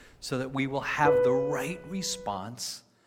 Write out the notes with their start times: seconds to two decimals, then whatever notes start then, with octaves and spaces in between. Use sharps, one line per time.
1.05 B4